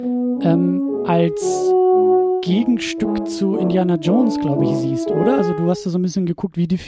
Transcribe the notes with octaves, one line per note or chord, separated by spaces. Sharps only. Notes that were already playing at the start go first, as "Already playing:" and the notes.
Already playing: B3
E2 D3 G#3 C#4
E2 B2 A3 G#4
D2 D3 F#3 F#4
G#2 G#3
G#2 G#3 E4
A2 G#3
E2 D3 F#3 A3
A2 E3 A3 D4
F#2 E3 G#3 E4
F#2 D3 F#3 A3 G#4